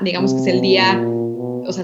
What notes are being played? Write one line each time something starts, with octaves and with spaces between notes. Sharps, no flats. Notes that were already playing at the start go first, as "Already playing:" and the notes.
C3
B2
A#2
B2